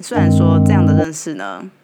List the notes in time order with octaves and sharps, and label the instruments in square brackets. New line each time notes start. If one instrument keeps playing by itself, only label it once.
[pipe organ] G2 D#3 G#3 C4